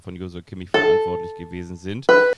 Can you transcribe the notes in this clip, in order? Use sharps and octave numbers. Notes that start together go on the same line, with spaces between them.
A4
B4